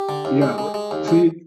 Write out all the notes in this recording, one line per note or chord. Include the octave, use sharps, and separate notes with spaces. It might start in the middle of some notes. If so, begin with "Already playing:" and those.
Already playing: G4
D3
D#2
G#3
G#3
G#3
D#2
G#3